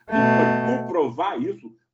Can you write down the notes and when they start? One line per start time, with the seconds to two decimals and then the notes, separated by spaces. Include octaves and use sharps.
0.11 B2 A3